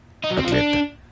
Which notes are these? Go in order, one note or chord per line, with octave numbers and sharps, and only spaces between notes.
D#4
F#3
C4
F3
D4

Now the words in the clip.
atleta.